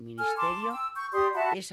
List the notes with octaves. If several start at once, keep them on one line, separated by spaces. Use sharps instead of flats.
A4 G#5 F6
A5 C6 D6
G5 E6
C#6 G6
G4 D5 C6 D#6
F#4 E5 A5 B5